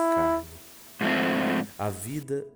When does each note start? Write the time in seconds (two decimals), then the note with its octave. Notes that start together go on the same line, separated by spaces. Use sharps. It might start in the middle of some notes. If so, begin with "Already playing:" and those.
Already playing: E4
1.01 G#2 F3 A3 C4